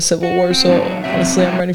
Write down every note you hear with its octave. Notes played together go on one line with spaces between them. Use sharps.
F#4
C4
E2 G#2 C4 D#4 A5
F#3
F2 F#3 C4 E5
F#3 G3 E4 F#4 G4 E5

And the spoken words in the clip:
civil war, so honestly, I'm ready